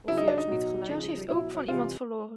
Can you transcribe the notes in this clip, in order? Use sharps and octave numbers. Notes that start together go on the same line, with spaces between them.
C#3 F#3 E4
D#4
D4
D#4
B2 F#3
C#3 F3
B2 F#3 E4
C3 E3 G3 F4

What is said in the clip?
Of juist niet gelijk. Chelsea ik heeft weet ook niet van wat. iemand verloren.